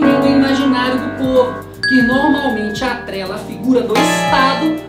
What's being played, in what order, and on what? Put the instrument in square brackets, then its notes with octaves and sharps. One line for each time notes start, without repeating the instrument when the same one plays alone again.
[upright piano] G1 [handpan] B3 C#4
[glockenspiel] G#6
[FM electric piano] F3 [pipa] G#3 C#4 G#4 [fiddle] D5 E5 [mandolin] G#5 A5